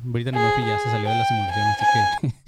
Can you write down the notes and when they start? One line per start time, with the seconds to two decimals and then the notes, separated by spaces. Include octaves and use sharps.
0.34 G#4
0.64 G#4
1.08 G5
1.52 G#5
1.81 G#5